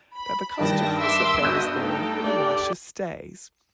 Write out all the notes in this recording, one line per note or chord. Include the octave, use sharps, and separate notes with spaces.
B5
G2 D#3 G3 G5 A5 A#6
E5 C6 D6 E6 D7
G2 B3 F#4 D#5 E6 G6
A3 D#4 A4 G5
G4 D5